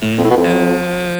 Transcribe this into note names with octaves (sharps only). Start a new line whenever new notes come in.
F2
A2
B2
F2